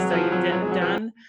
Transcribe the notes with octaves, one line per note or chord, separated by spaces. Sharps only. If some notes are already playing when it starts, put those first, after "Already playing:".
Already playing: F#3 G#3
F3
F#3
F#3
G#3
F#3
F3